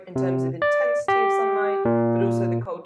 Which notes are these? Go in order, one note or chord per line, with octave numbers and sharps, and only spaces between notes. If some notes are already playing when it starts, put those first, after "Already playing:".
C3
D5
G4
A#2